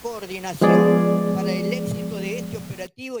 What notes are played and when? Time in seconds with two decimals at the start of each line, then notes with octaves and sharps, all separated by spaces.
0.61 F3 G#3 B3 G#4 D5